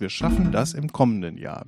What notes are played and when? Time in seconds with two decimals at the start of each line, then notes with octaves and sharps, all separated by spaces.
0.21 A#3
0.29 E4
0.37 F#3
0.45 E3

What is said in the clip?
Wir schaffen das im kommenden Jahr.